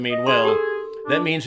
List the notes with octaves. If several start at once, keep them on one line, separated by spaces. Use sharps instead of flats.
D#5
D4 G#4 C6
G4 A4 A#4
D4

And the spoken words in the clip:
mean, well, that means